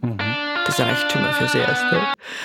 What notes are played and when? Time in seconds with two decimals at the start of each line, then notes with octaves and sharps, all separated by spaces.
0.21 D4
0.55 F4
0.73 F4
0.90 D4
1.59 B3
1.94 C#4